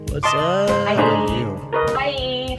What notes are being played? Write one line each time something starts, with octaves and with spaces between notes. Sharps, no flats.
D#5 A5 C6 D6
C5
D4 D#4 G#4 C5 B5
A#4 B4 D#5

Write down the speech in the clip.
What's up? How are you? Hi.